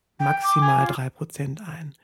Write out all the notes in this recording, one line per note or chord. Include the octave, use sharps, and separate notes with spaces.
G5
D6
G#5
F4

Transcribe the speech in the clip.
maximal drei Prozent ein.